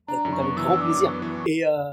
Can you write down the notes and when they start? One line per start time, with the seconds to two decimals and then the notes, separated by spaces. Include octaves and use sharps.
0.08 D4 A#5
0.25 F#2
0.33 C#6
0.41 B3
0.57 E3 E6
0.73 D4
0.81 D6
0.89 F#2
1.06 B3 C#6
1.22 E3